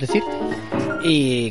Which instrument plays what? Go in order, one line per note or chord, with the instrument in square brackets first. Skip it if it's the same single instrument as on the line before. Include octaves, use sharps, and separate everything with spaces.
[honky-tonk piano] F4 G#4 A#5
[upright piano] D4 F#4
A3 D#4 F#4
[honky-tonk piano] A2 [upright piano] A#6
[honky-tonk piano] E2 A2 C3 [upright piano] G3 D4 C#5
[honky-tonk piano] D#4 F6